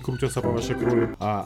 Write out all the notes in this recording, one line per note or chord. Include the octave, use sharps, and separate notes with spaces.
F#6
G2 E3 G#3 E4
C4 G4
A3 C#4 E4 F4 G4